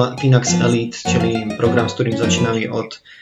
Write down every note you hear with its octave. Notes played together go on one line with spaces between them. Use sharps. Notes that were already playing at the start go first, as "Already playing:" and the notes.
G#5
G#2 F3 B3 F5
F#2 F3 A#3 F#5
F5
F5
D#5
G#2 F3 B3 C#5
B4
C#4
F#2 F3 A#3 D#4
B4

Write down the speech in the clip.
Finax Elite, czyli program, z którym zaczynamy od